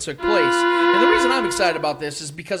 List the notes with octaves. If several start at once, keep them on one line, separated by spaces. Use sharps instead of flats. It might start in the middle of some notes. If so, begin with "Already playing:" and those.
F4 B4